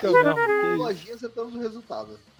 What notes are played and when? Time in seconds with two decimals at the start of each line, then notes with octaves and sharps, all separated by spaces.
0.11 B4
0.23 D4
0.35 A#4
0.47 G#4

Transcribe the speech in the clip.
Pica E mesmo. Que? Lojinha acertamos o resultado.